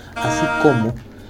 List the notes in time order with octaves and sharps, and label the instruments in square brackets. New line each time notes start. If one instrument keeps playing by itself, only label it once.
[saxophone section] A#3 [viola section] D#4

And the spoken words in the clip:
así como